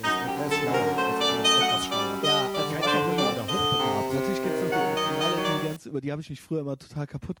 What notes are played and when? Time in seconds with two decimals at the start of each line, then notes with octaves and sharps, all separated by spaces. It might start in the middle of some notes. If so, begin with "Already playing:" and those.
0.02 F#2 D#4
0.27 G4
0.34 D3
0.50 A4
0.66 F#2
0.74 A#4
0.96 A3 C5
1.20 D5
1.29 F#2
1.44 D#5
1.60 F#2 F#5
1.67 D#5
1.90 G3 D5
2.22 G3 D#5
2.54 D3 D5
2.81 D5
2.84 D3 C5
3.16 C4 D5
3.47 D3 D#5
3.78 C3
4.10 C3
4.41 D#3
4.72 F#3 F#5
4.96 D#5
5.04 D#3
5.20 D#5
5.36 F#3
5.44 D5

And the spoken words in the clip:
Er ist, er ist schlauer als die anderen, etwas schlauer. ja, also Kein was auch Genie immer. oder hochbegabt. Natürlich gibt's noch die emotionale Intelligenz, über die habe ich mich früher immer total kaputt